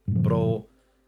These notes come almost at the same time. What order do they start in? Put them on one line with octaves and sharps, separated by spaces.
G2 A#2 F3 C#3